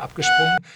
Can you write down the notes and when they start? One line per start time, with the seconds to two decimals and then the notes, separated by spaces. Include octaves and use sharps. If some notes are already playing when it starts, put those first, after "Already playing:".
0.22 F#5